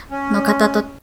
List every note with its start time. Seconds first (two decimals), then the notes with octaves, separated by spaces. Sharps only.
0.11 C#4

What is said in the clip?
の方と、